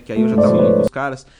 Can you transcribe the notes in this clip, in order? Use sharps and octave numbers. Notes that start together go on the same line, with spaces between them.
A3
G#2
C5 D5
F3 C5
B4 C#5